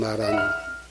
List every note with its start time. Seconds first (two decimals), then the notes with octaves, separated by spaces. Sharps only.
0.22 D#5
0.27 E5
0.32 F#5
0.38 F6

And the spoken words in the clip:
말한